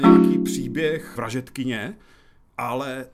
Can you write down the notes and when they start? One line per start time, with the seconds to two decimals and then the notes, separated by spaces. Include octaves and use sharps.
0.03 F#3 A3 C#4 D#4 F4 G4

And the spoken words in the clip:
nějaký příběh vražetkyně, ale